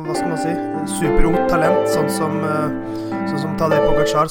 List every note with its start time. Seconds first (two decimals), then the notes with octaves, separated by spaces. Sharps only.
0.05 F4
0.14 C4 D4 G4
0.45 A2
0.74 G3
1.04 A2 F4 A4
1.33 C4 G4 C5
1.63 A2 A4 D5
1.93 G3
2.23 A2
2.52 C4
2.82 A2
3.12 G3
3.42 A2
3.71 A3 A4 D5